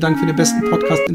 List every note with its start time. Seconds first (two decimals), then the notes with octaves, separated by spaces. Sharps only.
0.03 D#4
0.14 C#4
0.33 C#4
0.37 A#3
0.62 G#4
0.84 C#5